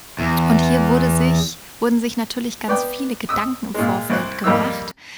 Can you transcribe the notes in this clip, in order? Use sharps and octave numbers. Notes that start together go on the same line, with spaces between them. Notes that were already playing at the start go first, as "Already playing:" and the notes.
E2
B3 D5 G5
D#6 E6
A#2 G#3
C2 C4 F#6
F2 G3 A#3 D#4 E6